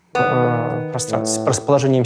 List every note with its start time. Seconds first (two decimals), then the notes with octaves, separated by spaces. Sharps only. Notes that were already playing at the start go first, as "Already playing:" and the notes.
0.15 D#3 B3
1.09 A2